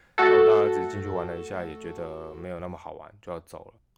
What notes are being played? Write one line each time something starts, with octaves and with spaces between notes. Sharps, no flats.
A3 F#4 A4